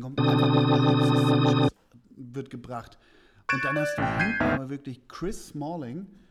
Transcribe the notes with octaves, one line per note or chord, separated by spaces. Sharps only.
B2 D3 C4 D4 D#6
C#6 F#6 G#6 A6 D7 E7
D5
A1 G5
G6 G#6 B6 C7 D#7
G#1 D2 B3 D#4 E5 F6